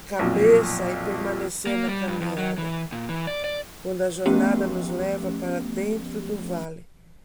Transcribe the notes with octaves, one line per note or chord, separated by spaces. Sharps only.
B1 F2 A#2
A#3
G3
G2
F2
F#3
E3
A#2
E3
D5
D5
F3 A3 B3 C#4 G4